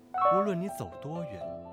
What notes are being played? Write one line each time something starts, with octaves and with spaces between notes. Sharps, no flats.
D5 F#5 C#6 E6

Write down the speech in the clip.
无论你走多远，